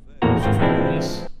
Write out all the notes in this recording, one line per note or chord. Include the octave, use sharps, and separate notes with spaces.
A#1 E2 A2 A#3 F#4 A#5
G#1 G#2 C4 F4 G5
E3 F3 G#3 C4 D4 E4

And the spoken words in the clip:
seus porões